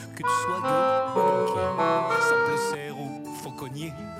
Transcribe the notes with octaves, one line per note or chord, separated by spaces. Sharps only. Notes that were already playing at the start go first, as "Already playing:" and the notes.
B4 B5 C#6
C4
F#3 A4 B4 A#5
F#3
E3 A5 C#6
A#4 D6